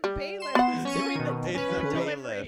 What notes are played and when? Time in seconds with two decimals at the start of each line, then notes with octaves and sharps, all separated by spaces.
0.04 G3
0.40 C6 E7
0.55 B3 F#5
0.85 C#4 C#6 D#7
1.15 B2 D#3
1.54 C#4 B4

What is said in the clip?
a bailiff who's doing the It's food a delivery. bailiff.